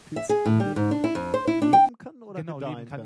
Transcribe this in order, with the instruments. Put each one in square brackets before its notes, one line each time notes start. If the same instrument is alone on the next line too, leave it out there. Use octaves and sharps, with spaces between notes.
[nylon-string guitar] E5
G#4
A2
G3
G#2
D4
E4
F2
C5
E4
D4
G5